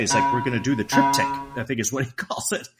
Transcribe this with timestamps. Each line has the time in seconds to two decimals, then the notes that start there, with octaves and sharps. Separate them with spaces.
0.10 C#3
0.92 C#3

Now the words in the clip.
He's like, we're going to do the triptych, I think is what he calls it.